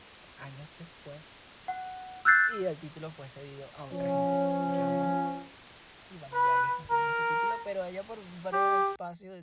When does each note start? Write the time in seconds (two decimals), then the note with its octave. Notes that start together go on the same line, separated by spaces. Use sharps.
1.68 F#5
2.25 E6 F#6 G6 A6 C7
3.93 F3 C#4
6.33 B4
6.90 A#4
8.53 G4